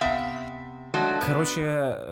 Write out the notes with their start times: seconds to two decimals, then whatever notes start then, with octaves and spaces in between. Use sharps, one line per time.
0.01 C3 B3 E5 F5
0.94 F3 F#3 G#3 A3 D4 F#4
1.21 B3 D4